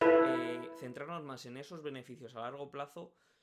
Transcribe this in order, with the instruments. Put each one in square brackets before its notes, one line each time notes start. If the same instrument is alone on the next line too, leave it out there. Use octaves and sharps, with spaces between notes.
[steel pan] E4 A4 B4 E5